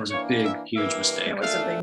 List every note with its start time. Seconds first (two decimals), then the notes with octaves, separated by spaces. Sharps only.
0.10 E3 A#3 D4 C#5
0.43 E5
0.76 G2 E3 A#3 E5
1.42 A#2 A3 D4 F5